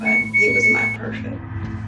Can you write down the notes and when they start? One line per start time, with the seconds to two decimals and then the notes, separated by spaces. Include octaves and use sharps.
0.05 C#7
0.34 C#7
0.62 C#7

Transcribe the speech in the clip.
but he was my perfect.